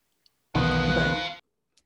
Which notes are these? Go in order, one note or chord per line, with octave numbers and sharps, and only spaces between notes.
B1 E2 D#3 B3 F4 A4 F#6